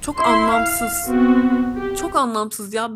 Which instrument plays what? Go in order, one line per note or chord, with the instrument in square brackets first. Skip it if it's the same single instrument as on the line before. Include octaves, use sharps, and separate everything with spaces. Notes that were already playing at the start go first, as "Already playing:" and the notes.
[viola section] E4 C6
F5
B3 C4 F#4
G4